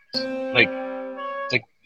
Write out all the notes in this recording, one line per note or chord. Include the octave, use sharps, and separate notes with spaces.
C4
G3
C#5